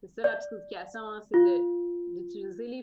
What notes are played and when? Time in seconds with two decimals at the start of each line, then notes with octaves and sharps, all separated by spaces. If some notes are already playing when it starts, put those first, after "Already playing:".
0.24 D5
1.34 F4